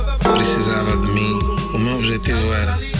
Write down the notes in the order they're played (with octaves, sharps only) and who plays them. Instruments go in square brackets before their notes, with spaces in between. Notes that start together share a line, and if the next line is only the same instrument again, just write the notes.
[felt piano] F3 E6 [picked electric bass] G3 [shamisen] A#3 A4 [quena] C#6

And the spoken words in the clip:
precisava de mim, o meu objetivo era